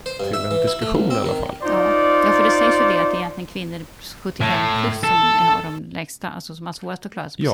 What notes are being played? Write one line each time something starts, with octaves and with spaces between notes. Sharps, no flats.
C5
G2
E5
E3
E4
A3
A1
C4
D#3
D#4 F4 C5 D5
A2
A4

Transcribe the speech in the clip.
till en diskussion i alla fall. Ja. ja, för det sägs ju det att det är egentligen kvinnor 75 plus som har de lägsta, alltså som har svårast att klara sig på Ja.